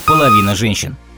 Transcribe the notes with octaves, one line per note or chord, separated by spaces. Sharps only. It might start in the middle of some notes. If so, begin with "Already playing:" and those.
D#6